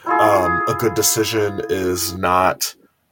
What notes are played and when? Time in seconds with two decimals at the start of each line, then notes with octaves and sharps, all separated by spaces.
0.06 E4 F4 G#4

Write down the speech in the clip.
um, a good decision is not